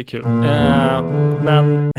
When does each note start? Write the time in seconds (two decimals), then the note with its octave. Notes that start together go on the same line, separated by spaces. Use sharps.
0.23 A#2
0.61 E2
1.09 D3
1.38 D3